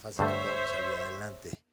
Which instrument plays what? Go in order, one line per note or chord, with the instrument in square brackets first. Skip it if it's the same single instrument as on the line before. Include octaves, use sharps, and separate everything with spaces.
[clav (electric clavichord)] G2 D3 A3 [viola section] C5 C#5 E5